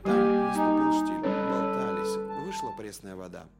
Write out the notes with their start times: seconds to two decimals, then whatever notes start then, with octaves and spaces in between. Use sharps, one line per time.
0.05 G3 A#3 G4 G#5
0.55 D#4 G#5
1.23 G3 C#4 A4 B4 C#5
2.30 A5